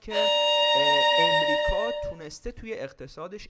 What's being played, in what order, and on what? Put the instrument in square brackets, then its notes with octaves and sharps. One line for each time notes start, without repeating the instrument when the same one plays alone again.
[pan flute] D5 [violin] A#5